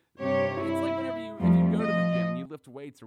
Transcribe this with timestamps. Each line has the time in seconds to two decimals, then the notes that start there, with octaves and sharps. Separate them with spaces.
0.20 G2 C3 G4 C#5
0.63 E4
1.39 F2 F3 G3 A3
1.79 F3 D#5